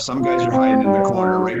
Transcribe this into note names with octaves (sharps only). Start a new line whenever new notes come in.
F4
C4
G3
F#3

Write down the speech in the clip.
Some guys are hiding in the corner, right?